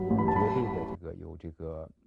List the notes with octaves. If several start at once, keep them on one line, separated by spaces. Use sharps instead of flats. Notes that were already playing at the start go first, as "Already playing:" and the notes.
Already playing: G2 F#3 B5
A1
B5
A5
B5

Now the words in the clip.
绝对的这个有这个